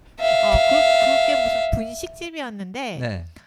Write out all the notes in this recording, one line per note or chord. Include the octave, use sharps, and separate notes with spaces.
E5 F5